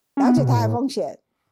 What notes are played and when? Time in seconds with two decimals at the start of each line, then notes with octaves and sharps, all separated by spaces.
0.17 C#4
0.24 B3
0.37 C#3
0.45 B2
0.55 A2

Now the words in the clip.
了解台海风险，